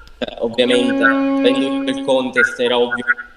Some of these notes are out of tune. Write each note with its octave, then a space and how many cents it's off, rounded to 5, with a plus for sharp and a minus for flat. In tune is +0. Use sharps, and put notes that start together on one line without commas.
C#4 -25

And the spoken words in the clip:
cioè, ovviamente, avendo quel contest era ovvio che